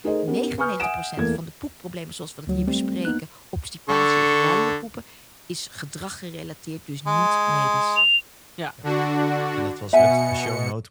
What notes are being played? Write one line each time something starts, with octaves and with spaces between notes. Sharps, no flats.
A3 D#4 G#4 A#4 C5 D#5
B3 C#4 G4 A#4
B4 G#5 C#6 D#6 F6 G6
E5 F#5 G#5 D#6 D7 E7
E2 A3 A#3 A4 G#6
D2 F#3
G3 A3 C4
A#3 B3 D#4 F#6
D3 A4 C#6
G#3
F7
D3 D4 F#4
B2 E5 F#5 G#5 C#7